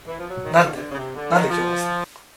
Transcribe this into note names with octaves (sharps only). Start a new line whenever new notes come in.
E3
F3
F#3
D#3
D3
D#3
D3
C#3
C3
D3
D#3
F3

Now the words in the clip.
なんで？なんで清盛さ